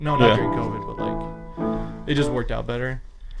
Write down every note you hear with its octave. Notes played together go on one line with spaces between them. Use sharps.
B5
B5
G2 E3
A2 E3 B4
A2 E3
D3 A4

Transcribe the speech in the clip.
No, not Yeah. during COVID, but like it just worked out better.